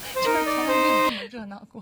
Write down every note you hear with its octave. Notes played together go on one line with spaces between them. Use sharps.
C5
D#4 A#4
D5
C5